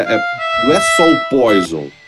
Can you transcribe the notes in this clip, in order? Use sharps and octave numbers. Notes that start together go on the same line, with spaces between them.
F5
E5
E5